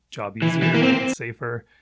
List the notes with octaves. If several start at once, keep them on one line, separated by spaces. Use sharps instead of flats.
E3
E3
A#3
C4